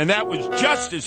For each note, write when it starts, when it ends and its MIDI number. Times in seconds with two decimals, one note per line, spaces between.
0.17 0.67 36
0.17 0.67 46
0.17 0.67 66
0.52 0.84 59